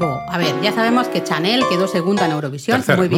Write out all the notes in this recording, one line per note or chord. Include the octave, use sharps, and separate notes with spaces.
D2 F5 D6
E3 C4 C#4 F#4 A#4
D#4 C#5 E5
C5 D5 C#6 D6
B4 F#5 G#5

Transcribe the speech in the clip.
A ver, ya sabemos que Chanel quedó segunda en Eurovisión, muy ¿no?